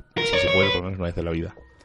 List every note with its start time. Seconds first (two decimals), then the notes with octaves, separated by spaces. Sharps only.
0.18 A#4
0.33 C#5
0.48 C#5
0.63 B4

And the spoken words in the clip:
si se puede, por lo menos una vez en la vida.